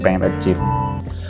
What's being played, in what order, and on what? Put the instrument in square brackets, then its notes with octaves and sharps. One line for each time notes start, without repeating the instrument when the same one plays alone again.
[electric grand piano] D3 [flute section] A#4
[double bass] C2 [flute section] A5 B5